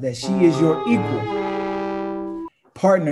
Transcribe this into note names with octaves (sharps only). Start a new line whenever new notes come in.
C3 C#4
G4 G#4 D#6
A2 D3
G3 E4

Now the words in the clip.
that she is your equal partner